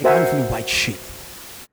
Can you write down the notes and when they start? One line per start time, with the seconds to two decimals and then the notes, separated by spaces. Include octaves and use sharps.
0.04 F#4 A#4 C5 E5 F#5 G#5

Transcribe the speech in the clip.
Ik hou niet van die white shit.